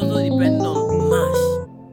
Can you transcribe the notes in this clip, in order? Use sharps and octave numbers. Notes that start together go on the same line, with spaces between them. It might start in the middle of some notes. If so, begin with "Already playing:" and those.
A2 E3 G3 C#4
C#4
C4
D#4
G4
A4
F2 D3 F3 A4
A4
B4
C5
B4